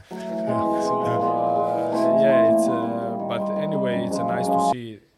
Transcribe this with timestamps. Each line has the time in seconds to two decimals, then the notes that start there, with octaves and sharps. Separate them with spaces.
0.11 F#3 A3
0.29 E3
0.47 G#3 C4
0.65 E3
0.83 G#3 C4
1.01 F3
1.20 G#3 B3
1.38 F3
1.56 G#3 B3
1.74 E3
1.92 A3 C4 E4
2.11 E3
2.28 A3 C4 E4
2.47 A#2
2.65 G3 C4
2.82 A#2
3.02 G3 C4
3.19 D#3
3.38 G3 C4
3.56 D#3
3.73 G3 C4
3.92 F#2
4.10 C#3 F3 G#3
4.28 F#2
4.46 C#3 F3 G#3